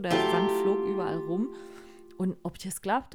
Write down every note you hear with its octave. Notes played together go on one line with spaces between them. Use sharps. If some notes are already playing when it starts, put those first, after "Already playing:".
F#3 A3 E4 F4 G4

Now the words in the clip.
der Sand flog überall rum. Und ob ihr es glaubt